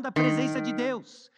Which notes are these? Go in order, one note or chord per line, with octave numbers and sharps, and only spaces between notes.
D#3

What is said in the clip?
da presença de Deus,